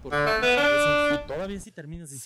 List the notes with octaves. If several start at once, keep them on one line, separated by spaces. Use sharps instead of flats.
D3
A3
B3
D4